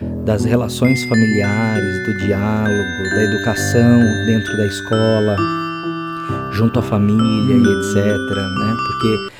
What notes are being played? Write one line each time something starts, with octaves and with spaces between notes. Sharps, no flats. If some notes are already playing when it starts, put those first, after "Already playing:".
Already playing: E1 E2
B2
B2 C7
A6
B2
F#6
F#3 F#6
E2
B3 G6
A6
G2 G6
G1 A6
G2 G6
G2 F#6
G2 E6
E3 D6
E3
C2
C2
C4 E6
G3 F#6
C4 F#6
E6
C2 D6
D6
G3 E6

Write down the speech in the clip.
das relações familiares, do diálogo, da educação dentro da escola, junto à família e etc, né? Porque